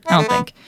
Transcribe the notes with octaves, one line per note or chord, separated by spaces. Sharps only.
E4
A3
B3